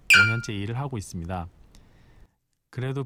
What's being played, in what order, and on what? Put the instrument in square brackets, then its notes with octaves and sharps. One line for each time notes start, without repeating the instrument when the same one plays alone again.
[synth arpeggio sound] F6 D7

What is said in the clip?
5년째 일을 하고 있습니다. 그래도